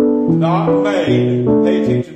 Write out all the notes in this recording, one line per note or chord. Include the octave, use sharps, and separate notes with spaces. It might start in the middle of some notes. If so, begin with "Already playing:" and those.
Already playing: B3 D4 A4
E3
D4 B4
B2
A3 D4
B2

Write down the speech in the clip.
not made, pay attention